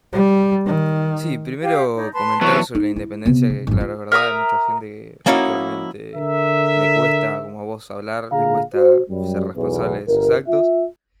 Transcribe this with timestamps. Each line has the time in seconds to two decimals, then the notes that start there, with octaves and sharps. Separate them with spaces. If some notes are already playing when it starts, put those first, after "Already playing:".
0.13 G3
0.66 D#3
1.61 G4 F5
1.95 D#4 C#5 D5
2.13 B4 A5 C6
2.41 E3 F#3 B3 C#6
2.75 D#4
2.96 E4
3.26 C3 B3
3.50 C3
3.67 G#1 F#2
3.80 F4
4.12 A#4 E5 A#5 D#6
5.26 F3 A#3 C#4 D#4 E4 F#4
6.15 D3 A#4 E5
8.31 A#2 D3 G#4 F5 A#5
8.74 F#4 C5
9.09 F#2 G3
9.56 B1 E2
10.07 G1 A#4
10.48 F4 E5